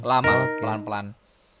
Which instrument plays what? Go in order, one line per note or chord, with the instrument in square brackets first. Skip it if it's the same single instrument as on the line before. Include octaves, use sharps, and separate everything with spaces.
[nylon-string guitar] D#4 [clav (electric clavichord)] A#4